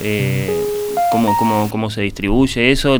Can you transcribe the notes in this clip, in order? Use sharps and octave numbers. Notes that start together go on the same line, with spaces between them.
C3
G#4
F5
A#5